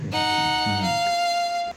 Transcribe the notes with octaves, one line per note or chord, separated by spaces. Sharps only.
D#4 F#5
F5